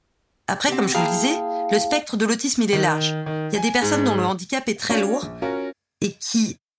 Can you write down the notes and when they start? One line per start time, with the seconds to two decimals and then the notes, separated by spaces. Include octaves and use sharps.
0.68 C4 G4
0.94 A#3 E4 G#4 F5 G5 A5
2.73 D#3
3.26 D#3
3.56 G#5
3.82 G#2
4.89 C#4 D4 F#4 C#5 F5
5.22 A#1
5.42 C#4 F4 F#4 A#4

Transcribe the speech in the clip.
Après, comme je vous le disais, le spectre de l'autisme, il est large. Il y a des personnes dont le handicap est très lourd et qui,